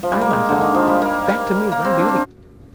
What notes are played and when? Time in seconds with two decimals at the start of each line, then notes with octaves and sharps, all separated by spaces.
0.03 F3
0.12 G3
0.21 A#3
0.31 G#3
0.49 D3
0.61 D#3
0.74 F3
0.88 G3
1.02 A#3
1.72 A#3
1.85 C4
1.99 D4
2.08 C4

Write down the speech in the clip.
find myself. That to me is my duty.